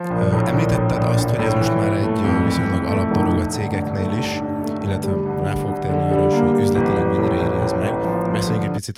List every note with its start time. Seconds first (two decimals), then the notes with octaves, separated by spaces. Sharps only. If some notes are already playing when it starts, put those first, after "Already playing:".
Already playing: F3
0.10 A#1
0.32 A2
0.54 A#1
0.74 A2
0.96 A#1
1.18 A#1
1.39 A2
1.61 E3
1.82 E3
2.03 A3
2.24 F2
2.46 E3
2.68 F2
2.89 A3
3.11 F1
3.32 A3
3.53 D3
3.75 G2
3.96 A3
4.19 G2
4.40 G2
4.61 A3
4.82 G1
5.04 G3
5.25 D2
5.47 G3
5.68 D2
5.89 D3
6.11 G3
6.32 A#3
6.54 G3
6.75 A1
6.97 A1
7.18 A2
7.39 A1
7.61 A2
7.83 A1
8.04 F3
8.26 F3
8.47 D3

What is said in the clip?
Említetted azt, hogy ez most már egy viszonylag alap dolog a cégeknél is, illetve rá fogok térni arra is, hogy üzletileg mennyire éri ez meg. Beszéljünk egy picit